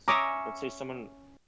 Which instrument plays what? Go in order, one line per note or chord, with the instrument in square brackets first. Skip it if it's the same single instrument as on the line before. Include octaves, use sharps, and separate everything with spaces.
[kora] C#4 C#5 E5 [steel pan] A#5 D6 D#6